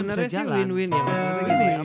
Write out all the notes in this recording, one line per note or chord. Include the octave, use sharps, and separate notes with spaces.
B2
F#3
F5